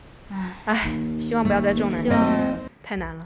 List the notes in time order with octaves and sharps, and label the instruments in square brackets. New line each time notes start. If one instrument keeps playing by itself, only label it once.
[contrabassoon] D#2
[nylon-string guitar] A3
C4 D#5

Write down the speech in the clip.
唉。希望不要再重男轻女了，太难了。